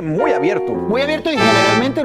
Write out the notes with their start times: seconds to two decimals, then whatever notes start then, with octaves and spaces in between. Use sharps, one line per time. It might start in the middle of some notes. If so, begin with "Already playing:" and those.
0.18 F#4 A#4 F5 A5
0.74 F2
1.37 A#1 A2 G3 G4 A4 G#5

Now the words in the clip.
muy abierto. Muy abierto y generalmente